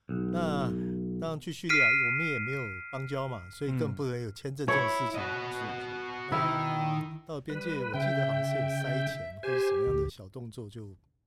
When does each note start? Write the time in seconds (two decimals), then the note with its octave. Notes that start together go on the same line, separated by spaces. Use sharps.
0.09 B1
1.69 F6 B6 C7 D7 D#7
4.68 E4 C#5
5.15 F#4 D#5
6.32 D#3 E4
7.50 G3 B4
7.94 C#3 E5 G5
8.84 E5
9.43 G4 C5 G#5
9.87 D2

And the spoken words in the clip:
那当然去叙利亚，我们也没有邦交嘛，所以更不能有签证这种事情。是是。那到了边界，我记得好像是有塞钱或者什么样的小动作就